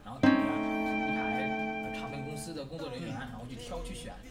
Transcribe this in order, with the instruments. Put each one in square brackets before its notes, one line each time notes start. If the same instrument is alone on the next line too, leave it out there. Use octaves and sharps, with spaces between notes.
[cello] A3 G5 [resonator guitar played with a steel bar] C4 C#4 [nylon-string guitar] D#4